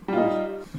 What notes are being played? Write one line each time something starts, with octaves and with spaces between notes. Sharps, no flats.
G3 D#4 F4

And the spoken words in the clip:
durch.